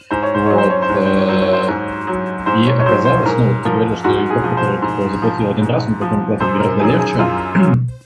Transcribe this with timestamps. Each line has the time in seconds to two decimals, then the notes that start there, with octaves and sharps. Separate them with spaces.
0.11 G#2 C5
0.23 C#5
0.35 C5
0.46 F#3 C#5
0.58 C5
0.70 C#5
0.82 C5
0.89 G#2 C#5
1.05 C5
1.17 C#5
1.28 F#3 C5
1.41 C#5
1.53 C5
1.68 G#2
2.07 F#3
2.46 G#2 C5
2.66 C#5
2.79 C#5
2.86 F#3 C5
3.05 C5
3.26 G#2 A#4
3.65 F3 A#4
4.04 G#2 F#4
4.30 G#4
4.44 F3
4.57 C5
4.82 G#2
5.22 F3
5.62 G#2
6.01 F3
6.40 F#2 C5
6.60 A#4
6.80 D#3 F#3 G#4
6.99 G#4
7.19 F#2 F4
7.59 F#3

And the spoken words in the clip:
вот, э, и оказалось, ну, вот ты говорил, что игрок, который, типа, заплатил один раз, он потом платит гораздо легче,